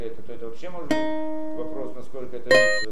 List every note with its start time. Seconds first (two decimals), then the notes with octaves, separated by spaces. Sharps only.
0.91 D#4
2.51 C5 D#5 A#6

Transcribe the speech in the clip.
это, то это вообще может быть вопрос, насколько это митцва,